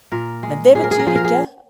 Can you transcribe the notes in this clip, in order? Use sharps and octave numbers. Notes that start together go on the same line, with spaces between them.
A#2 A#4
G#3
A#2 G#4
A#4
G#4
A#4
F3 G#4
A#4
G#4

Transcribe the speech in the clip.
Men det betyr ikke